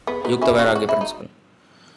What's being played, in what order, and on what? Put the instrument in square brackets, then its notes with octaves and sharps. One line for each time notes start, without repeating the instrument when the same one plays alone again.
[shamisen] B3 [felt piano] G#4
[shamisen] B3 D#4 [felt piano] F#4
[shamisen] C#4 E4 [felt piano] G#4
[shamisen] D#4 F#4 [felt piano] G#4
[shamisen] F#4 [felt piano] G#4
[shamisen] E4
D#4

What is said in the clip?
Yukta Vairagya principle.